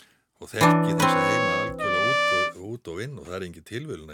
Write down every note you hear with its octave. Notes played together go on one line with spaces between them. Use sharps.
E3 D4
C4 B4 C#5
D5